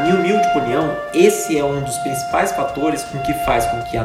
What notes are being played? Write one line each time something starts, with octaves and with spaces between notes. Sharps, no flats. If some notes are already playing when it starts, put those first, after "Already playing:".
Already playing: F5
F5
D5
F5
F5
F5
F5
F5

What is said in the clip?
minha humilde opinião, esse é um dos principais fatores com que faz com que a